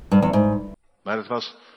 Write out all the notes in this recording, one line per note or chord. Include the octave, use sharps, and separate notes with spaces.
G2
E2
G#2